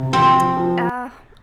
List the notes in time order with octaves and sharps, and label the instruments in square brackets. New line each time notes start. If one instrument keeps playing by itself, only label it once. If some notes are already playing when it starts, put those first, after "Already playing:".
Already playing: [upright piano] C3
[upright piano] F3 [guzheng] C4
[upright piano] F3
F3